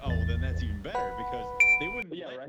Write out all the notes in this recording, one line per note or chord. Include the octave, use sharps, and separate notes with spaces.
A1 E2 A6
B4 F#5 B5
D7